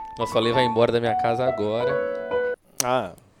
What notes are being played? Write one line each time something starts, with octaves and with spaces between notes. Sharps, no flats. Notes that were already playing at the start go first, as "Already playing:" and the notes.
Already playing: A5
B5
C#6
C#6
A5
F#5
E5
B4
C#5
B4